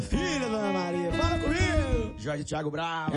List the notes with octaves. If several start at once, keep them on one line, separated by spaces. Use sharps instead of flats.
E3 C#4
C#4
G#2 E4
F#2
E2
F#2
F#2 D#4
E2
B2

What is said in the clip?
filha, dona Maria. Fala comigo. Jorge Thiago Bravo.